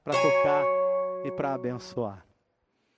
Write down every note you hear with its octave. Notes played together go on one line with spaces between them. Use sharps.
F#3 C#5 G#5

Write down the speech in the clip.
para tocar e para abençoar.